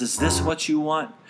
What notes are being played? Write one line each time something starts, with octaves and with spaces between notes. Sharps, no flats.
F1 F2 C#3 F#3 A#5